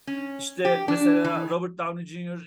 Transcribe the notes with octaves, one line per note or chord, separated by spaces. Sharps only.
C#4
G4
D4
E3